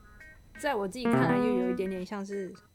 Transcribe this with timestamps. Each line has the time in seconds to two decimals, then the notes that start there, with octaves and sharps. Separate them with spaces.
1.05 A#3
1.13 C3
1.21 E3
1.29 B3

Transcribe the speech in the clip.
在我自己看来又有一点点像是